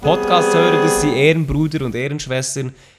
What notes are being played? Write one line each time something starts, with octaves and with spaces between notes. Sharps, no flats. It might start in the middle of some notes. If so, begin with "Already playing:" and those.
G3 B3 C4 G#4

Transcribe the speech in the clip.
Podcasts hören, das sind Ehrenbrüder und Ehrenschwestern.